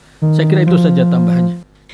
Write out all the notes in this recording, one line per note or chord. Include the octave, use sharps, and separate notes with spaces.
D#3
F3